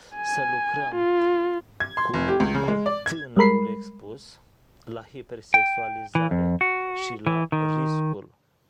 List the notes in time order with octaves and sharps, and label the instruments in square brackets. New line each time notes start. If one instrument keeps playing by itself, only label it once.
[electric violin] G#5
F4
[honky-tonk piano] G#6
C6
F1
G4
C#2
C#3
G#3
D5
G#6
[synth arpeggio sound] G3 G#3 A#4 B5 C7
[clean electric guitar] G5
E3
F2
F#4
E3
D#3